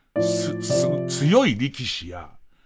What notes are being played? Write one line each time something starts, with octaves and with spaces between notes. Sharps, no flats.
A2 F3 D5
C3 F3 D5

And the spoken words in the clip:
す、す、強い力士や、